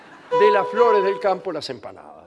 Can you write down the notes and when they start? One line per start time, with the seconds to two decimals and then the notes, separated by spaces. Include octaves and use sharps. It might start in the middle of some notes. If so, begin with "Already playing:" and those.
0.31 B4
0.76 B4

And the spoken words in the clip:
De las flores del campo, las empanadas.